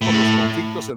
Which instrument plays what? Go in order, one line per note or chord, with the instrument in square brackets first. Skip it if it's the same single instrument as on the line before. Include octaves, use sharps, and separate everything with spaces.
[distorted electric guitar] A2